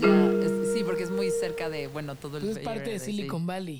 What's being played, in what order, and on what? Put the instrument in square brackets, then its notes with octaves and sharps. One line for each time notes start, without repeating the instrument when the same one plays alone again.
[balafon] G3 F4 G#4 [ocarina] A#4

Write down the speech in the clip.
Ya, sí, porque es muy cerca de, bueno, todo el... Pues es parte de Silicon Valley.